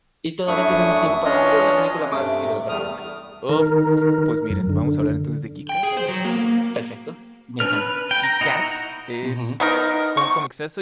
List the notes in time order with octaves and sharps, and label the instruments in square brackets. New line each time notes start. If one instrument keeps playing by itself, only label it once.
[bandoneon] F#2 A3 D4 E4 C#6 D#6
E3 C#4 D4 F4 C#5 D#5
G2 C3 A3 D6
E2 G3 A3 D#6 F6
[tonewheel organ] D#3 A#4
F#2
D3
[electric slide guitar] G5
G#4
C5
F#3
A#3
A#3
[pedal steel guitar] C#4 D4 B4 F6
B4
G5
A#5
D#4 E4 F#4 F#5
[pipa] B3 D#4 A#4
C#6